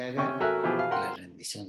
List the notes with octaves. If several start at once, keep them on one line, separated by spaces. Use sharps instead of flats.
C3 C#4 G5 C#6
F#3 A4 A#4 E5 G#5 F#6
B2 E3 F3 G4 G#4
F5
A#4 F#5 G5 C6